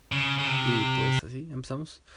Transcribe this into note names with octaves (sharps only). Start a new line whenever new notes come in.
C#3
C#3
C3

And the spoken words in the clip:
y pues así, empezamos.